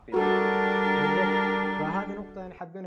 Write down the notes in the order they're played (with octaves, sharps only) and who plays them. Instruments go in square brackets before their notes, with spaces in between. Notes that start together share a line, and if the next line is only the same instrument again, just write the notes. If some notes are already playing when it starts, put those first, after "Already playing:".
[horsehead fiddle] G3 D4 [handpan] F#4 A4 [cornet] A#4